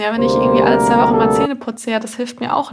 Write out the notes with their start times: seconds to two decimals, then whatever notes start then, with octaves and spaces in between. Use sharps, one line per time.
0.17 D2 C3 G3 A#3 C5
0.66 A#4
1.13 A4